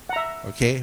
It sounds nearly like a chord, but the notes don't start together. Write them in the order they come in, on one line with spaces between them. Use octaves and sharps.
F#5 A#5 E5